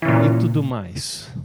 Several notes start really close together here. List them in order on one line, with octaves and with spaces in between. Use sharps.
E3 C#3 A#2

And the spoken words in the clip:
e tudo mais.